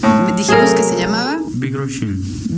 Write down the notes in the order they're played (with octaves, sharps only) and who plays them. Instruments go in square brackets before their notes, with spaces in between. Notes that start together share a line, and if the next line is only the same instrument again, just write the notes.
[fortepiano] A2
[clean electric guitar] C3 F#3 A3 [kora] G#4 A#4